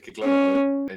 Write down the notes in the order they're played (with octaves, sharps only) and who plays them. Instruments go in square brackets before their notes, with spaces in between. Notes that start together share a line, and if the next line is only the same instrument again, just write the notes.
[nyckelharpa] C#4